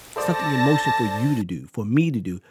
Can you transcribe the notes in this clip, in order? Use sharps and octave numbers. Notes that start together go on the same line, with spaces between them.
A4 C5 D5 A5 A#6